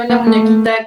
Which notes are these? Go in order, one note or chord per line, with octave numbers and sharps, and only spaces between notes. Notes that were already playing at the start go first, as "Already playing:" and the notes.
A#3
A3